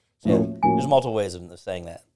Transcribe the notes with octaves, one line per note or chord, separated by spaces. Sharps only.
A2 F3 A#3 C#4 F#4
A2 F3 A#3 C#4 F#4 G#5